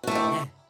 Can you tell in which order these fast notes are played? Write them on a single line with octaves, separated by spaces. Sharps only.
F#4 A3 G4 E4